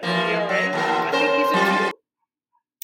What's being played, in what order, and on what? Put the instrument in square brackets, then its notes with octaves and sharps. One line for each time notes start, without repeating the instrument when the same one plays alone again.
[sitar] E3 F3 A#3
F#3
D#2 B2 A#4
C#4 A#4 C5
F#3 F4